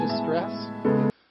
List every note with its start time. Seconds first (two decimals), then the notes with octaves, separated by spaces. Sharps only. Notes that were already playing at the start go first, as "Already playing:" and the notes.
Already playing: A2 G#3 B3 G#5 A5
0.09 E5
0.84 C#3 G#3 B3 A4